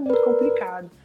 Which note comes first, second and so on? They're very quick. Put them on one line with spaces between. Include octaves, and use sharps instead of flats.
D5 B4 A#4